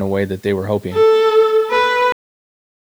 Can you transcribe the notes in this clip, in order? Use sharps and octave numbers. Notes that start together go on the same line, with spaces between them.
A4
B4